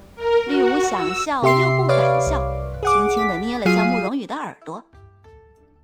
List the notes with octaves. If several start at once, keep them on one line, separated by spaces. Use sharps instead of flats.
A#4
F#4
E6
C3 G4 E5 C6 C7
B4 C#5 D5 F5 D6
C2
G#4 F#5 D6
B6
F#3 F4 G#4 F5 C7 D#7